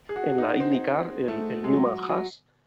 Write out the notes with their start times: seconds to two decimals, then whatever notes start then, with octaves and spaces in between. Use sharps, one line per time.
0.09 G#4
0.16 F#4
0.38 D#4
0.60 C4
1.28 A3
1.64 G#3
1.73 F#3
2.09 F#3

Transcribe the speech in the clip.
en la IndyCar, el, el Newman Haas,